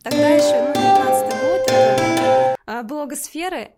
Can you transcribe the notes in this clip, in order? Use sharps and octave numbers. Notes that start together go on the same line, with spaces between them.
D4
G2
G4
G#2
C5
C3
E4
C3